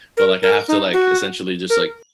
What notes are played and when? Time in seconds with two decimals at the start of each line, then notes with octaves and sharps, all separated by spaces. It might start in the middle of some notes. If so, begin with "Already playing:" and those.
0.17 A#4
0.43 A#4
0.68 D#4
0.93 F#4
1.70 A#4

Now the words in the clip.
but like I have to like essentially just like